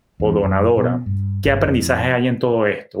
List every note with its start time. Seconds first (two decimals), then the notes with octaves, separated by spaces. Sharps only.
0.20 E2
0.43 F#2
0.77 B2
1.06 G2
1.44 G1
1.66 F2